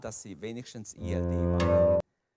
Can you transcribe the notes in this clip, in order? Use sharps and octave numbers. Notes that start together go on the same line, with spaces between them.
F2
G2